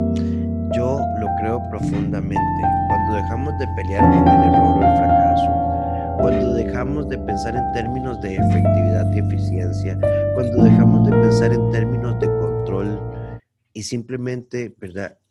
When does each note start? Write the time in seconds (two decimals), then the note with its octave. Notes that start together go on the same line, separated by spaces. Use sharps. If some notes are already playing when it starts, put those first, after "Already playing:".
Already playing: F2 E3 G3 A#3 E5
0.71 E5
0.98 F5
1.26 G5
1.80 F1 F2 D3
2.36 A5
2.63 G5
2.90 A5
3.99 E2 D3 F3 C#4 A5
4.26 G5
4.54 G5
4.82 F5
5.09 F5
6.19 C#2 C#3 G3 D4 E5
7.28 G5
7.56 G5
7.83 G5
8.37 G1 G2 F3 A3 F5
8.65 E5
10.03 D5
10.57 A#1 A2 F3 A3
11.12 A#4
12.22 A4